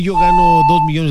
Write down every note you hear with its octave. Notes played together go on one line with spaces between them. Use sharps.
A5